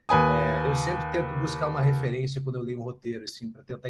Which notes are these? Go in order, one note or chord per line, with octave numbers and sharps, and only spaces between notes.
D#2 B4 G#5 D#6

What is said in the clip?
é, eu sempre tento buscar uma referência quando eu leio um roteiro, assim, para tentar